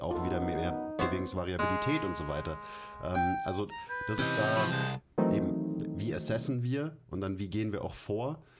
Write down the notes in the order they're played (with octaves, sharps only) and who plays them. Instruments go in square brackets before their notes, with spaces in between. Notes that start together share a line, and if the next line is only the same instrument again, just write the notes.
[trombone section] F#2 B3 [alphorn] D#4 [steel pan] F4 A4
[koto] B3 C4 C5 [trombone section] E4 [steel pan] C#5
[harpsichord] G#3
G5
[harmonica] A#5
[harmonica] B4 [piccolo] G6
[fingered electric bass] C3 E3 [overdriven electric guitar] C#4 D#5 [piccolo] G6
[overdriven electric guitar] F3 [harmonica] B5 C#6
[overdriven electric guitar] C2 [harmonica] G#3 A5
[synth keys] D#3 E3 F#3 A3 C4 D#4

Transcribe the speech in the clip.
auch wieder mehr Bewegungsvariabilität und so weiter. Ähm, also das ist da eben, wie assessen wir und dann wie gehen wir auch vor,